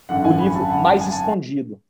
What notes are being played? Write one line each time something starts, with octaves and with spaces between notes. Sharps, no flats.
G#1 F#2 D3 F#5
G#5
B5
A5
F#5
G#5
A5